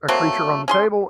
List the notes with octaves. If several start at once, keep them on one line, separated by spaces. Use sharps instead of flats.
F#3 A3 A#3 C4
C#4 G#4 C6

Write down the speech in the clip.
a creature on the table